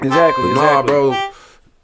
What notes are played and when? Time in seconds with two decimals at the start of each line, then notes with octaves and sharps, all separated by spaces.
0.11 G4 A4 C5
1.10 G4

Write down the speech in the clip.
Exactly, But nah, bro.